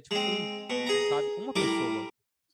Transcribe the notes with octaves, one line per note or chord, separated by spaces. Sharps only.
G#3 C4
B2
G#4 A#5
A2 G3 A#4 D6